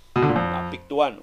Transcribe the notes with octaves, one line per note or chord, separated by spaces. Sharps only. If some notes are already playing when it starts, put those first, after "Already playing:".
B2
D3
A#2
F2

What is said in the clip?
naapektuhan